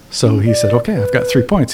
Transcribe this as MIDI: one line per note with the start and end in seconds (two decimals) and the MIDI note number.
0.23 0.40 61
0.46 0.80 74
0.96 1.44 71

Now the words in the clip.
So he said, Okay, I've got three points.